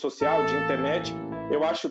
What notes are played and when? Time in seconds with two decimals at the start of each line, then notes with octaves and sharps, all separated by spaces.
0.21 A1 A4
0.49 A#3
0.77 E3
1.04 A1
1.32 E4
1.60 A3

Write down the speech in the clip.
social, de internet, eu acho